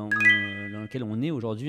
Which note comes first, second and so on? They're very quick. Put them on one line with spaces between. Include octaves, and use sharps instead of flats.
G#6 D#6 D#7 B6 G7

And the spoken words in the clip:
on, dans lequel on est aujourd'hui.